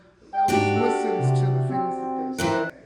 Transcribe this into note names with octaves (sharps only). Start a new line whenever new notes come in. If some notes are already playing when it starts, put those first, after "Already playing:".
G5
G#2 D4 F#4 G4
A4
C3
C4
E3 C4 A#4 F#6